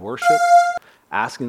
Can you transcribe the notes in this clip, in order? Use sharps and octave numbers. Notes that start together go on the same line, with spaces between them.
F5